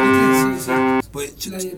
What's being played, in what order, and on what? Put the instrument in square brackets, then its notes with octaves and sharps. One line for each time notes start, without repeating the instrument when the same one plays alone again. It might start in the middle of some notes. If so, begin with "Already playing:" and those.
Already playing: [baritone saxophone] C3
C3